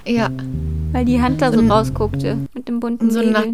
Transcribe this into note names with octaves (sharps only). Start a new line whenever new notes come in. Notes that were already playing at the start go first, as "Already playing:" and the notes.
C3
D#2
D#2
D#3
A#1
C3
F1
C#3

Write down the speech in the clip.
Ja. Weil die Hand da so rausguckte mit dem bunten So nach Nägel.